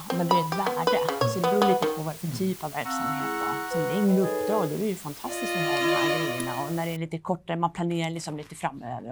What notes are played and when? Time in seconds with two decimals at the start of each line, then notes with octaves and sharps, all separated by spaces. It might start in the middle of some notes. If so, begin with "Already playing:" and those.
0.10 C4
0.31 B5
0.52 G4
0.67 B3
0.87 B4
1.09 C#3
1.21 C#5
1.44 B3
1.62 B3
1.82 D#3
2.85 C4 F5 F#5 A5 A#5 C#6 E6
3.20 G#3 E4 G#4 E6
3.70 B4 E6
4.07 B4 D#5 G5
4.23 D#4 G#4 A4 C#5
5.29 F4 D5 D#5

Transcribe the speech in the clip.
När blir det ett värde? Mm. Så det beror lite på vad det är för typ av verksamhet. Då. Så längre uppdrag, då är det ju fantastiskt att ha de här grejerna. Och när det är lite kortare, man planerar liksom lite framöver.